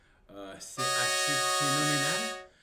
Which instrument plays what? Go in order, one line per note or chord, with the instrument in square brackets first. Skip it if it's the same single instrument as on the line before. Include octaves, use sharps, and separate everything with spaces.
[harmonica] F#4 C#5 D#5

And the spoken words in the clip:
euh, c'est assez phénoménal.